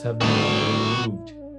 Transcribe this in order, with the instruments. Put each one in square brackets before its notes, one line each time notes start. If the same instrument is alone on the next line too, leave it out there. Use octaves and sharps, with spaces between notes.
[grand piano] G#1 G2 D#3 [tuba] D2 [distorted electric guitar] F#4 A5